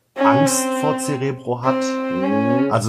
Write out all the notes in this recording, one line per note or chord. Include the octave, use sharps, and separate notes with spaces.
C#4
C4
C4
C#4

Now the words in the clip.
Angst vor Cerebro hat. Hm. Also